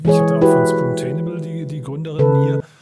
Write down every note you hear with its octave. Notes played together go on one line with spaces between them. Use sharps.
E3 G#3 G#4 C#5
E4 F#4 G4 B4
C#3 A4 B4